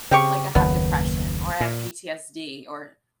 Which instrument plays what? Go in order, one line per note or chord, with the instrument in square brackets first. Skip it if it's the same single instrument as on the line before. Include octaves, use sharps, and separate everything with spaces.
[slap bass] C#3 [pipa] C4 G4 C#6
[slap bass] F#1 D#2 [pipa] B3
[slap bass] A#2